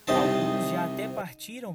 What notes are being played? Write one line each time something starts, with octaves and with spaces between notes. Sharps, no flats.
C2 C3 D#4 C5 A5